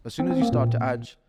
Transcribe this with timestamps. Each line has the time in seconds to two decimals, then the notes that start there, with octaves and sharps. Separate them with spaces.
0.20 C4
0.31 C4
0.42 A#3
0.52 A#2